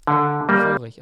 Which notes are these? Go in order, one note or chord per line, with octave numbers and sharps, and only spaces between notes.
D3
G3 A#3